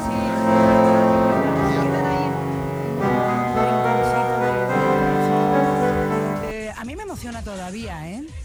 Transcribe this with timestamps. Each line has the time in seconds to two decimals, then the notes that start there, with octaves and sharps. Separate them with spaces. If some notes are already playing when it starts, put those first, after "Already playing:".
Already playing: A2 F3 A3 C4 D#4
0.46 E4
1.31 F#2 C#3 E3 G3 G4
1.55 G#4
1.59 G3 G4
1.87 F#3 F#4
3.00 B2 G3 G#3 B3 G4
3.27 G#3 G#4
3.55 A3 A4
3.84 A#3 A#4
4.12 A#3 A#4
4.40 B3 B4
4.68 D3 G3 B3 C4 C5
5.52 C#4 C#5
5.81 B3 B4
6.09 A3 A4